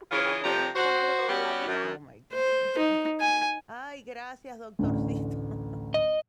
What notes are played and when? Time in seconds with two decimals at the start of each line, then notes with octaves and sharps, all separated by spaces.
0.11 C#3 E3 F4 G#4 A#4 C#5
0.43 C3 F3 G3 A3 G4 A#5
0.75 F#4 C5
1.28 G3 B3 C#4 F#4 G4
1.67 F#2
2.33 C5
2.78 D#4
3.20 G#5
4.79 A1 D2
5.94 D#5